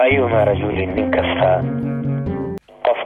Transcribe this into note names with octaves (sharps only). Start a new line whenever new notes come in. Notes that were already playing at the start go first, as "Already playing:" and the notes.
Already playing: C4
G2
C3
F2
F2
C#4
F2 C4
F2
C3
C#3 A#3
C#3
C#3
F2 G3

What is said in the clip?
ayumaa rajulin nin kasta qof